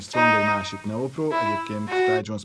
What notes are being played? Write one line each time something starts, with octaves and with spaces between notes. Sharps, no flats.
D#4
E4
F#4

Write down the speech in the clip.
Strong egy másik neopro, egyébként Ty Jones